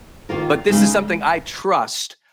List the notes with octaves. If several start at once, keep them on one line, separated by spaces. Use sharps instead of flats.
D#3 A#3 F4 A#4
C#3 G#3 D#4 G#4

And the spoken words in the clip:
but this is something I trust.